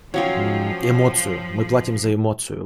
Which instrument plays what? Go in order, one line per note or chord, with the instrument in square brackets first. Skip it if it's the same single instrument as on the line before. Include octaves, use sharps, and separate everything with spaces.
[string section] F3 [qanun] F#3 C#4 F4 [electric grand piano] C#5 F5 G5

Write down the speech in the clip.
эмоцию. Мы платим за эмоцию.